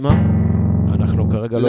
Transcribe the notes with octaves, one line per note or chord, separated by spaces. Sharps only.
F2 A2 D#3 G3